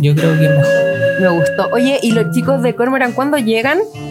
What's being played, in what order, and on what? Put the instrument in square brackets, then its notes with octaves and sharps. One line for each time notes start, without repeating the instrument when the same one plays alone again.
[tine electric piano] E3 C#4 [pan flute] C#5
[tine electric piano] E3 F6